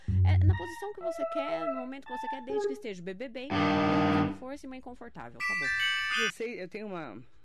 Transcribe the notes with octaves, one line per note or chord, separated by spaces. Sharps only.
F#2
A#5
E5
A5
G#4
G2 D#3
D6 B6 D7 E7
G6 A6
G6 C#7 F#7
E7
D#6 F#6 C7 D#7 E7 G7